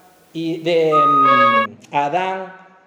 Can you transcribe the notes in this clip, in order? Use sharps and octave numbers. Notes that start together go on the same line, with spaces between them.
D#6
C#5